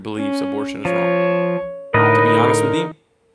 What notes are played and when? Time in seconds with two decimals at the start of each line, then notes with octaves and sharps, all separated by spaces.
0.16 C#4
0.85 F3 C#5
1.94 A2 D3 D#4 A#4 B4 D#5